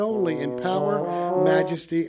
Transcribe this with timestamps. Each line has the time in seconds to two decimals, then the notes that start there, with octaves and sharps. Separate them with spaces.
0.11 B2
0.72 D3
1.02 F3
1.31 F#3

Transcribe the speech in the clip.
only in power, majesty,